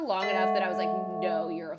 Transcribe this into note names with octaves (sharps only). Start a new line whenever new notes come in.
G#3 A4 D#5 E5 F#5 C#6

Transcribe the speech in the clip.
long enough that I was like, no, you're a